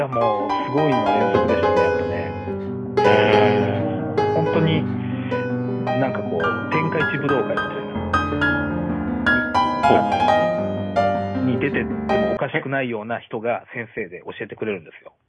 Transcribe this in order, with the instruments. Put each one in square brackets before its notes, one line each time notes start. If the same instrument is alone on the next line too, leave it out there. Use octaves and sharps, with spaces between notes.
[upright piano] D6
[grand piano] G4 [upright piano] G#5 C6
[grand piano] D4
[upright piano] G5 B5
[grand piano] D4
[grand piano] G4 [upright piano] D#5 G5
[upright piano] G5 B5
[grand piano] D4
[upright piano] F5 G#5
[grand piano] G3
[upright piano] B4
[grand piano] F2 [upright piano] G#4 C5
[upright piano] B4 D5
[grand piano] G1
[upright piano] G#4 C5
[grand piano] G1 [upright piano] B4
[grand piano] G1
G1
G1
G3
B2
B2
[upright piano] G#4
[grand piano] G3 [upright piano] B4
[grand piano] B2
[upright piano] G#4
[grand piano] B2
G#1
D#3
D#3
[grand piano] G#1 [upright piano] G#4
[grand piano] D#3
[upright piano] B4
[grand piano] G2
B2
B2
C4
[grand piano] B2 [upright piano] B4
[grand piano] B2
G3
[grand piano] G3 [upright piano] D#5 G5
[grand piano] G#2
B3
[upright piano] G6
[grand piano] G#2 [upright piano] D6 F6
[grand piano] D4
[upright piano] B5 D6
[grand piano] G3
[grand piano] G#3 [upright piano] F6 G#6
[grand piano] D3
[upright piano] D#6 G6
[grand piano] G#3
[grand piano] D3 [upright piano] D#6 G6
[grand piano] G#3
F1
[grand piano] D3 [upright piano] D#6 G6
[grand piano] D3
[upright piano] F6 G#6
[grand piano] D2
F3
D2
B3
[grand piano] D#4 [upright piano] F6 G#6
[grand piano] B3
[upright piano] G5 B5
[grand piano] D#4
[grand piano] G#2 [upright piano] F5 G#5
[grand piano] D#4
[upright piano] G5
[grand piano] B3 [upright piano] G#5
[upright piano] D#5 G5
[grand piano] F3
G2
G2
[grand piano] G2 [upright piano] D5 F5
[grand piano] G2
C4
G3
D2
D2
[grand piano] G3 [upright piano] D#5 G5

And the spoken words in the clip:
いやもう、すごいの連続でしたね、やっぱね。へえ。本当に、なんかこう、天下一武道会みたいな、に、あの、に出ててもおかしくないような人が先生で教えてくれるんですよ。